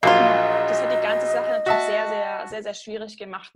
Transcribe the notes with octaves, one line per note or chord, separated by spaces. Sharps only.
A#1 F#3 A#3 F4 D#5
F#4 E5 A5